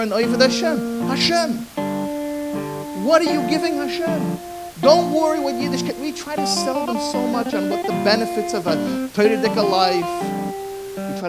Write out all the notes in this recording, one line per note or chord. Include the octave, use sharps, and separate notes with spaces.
A#2 F3 A#3
A#2 F3
G2 D3 G3 D4
G2 D3 G3
D4
G2 D3 F3 F4
G2 D3 F3
A#2 F3 F4
A#2 F3
G2 G3 G4
F4
D4
F4
D4
G2 G3 D4
C4
C4
D4
F4
G4
A#2 G3 F4
A#2 G3 D4
C4
C4
F2 D3 G3 D4
D4
F4
G4
F4
F2 D3 G3 G4
G3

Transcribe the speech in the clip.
an Aved Hashem? Hashem. What are you giving Hashem? Don't worry what Yiddish. We try to sell them so much on what the benefits of a Torah life, we try